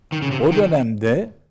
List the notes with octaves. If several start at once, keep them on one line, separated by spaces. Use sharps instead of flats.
D#3
C#3
C3
D#3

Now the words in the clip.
o dönemde